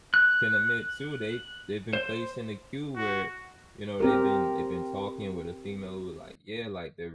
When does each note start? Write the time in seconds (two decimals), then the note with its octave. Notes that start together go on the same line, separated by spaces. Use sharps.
0.14 F#6
1.93 C5
2.97 F#4
4.00 C4 G4 A#4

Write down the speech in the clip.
can admit too. They they've been placed in the queue where you know they've been they've been talking with a female who like yeah like they're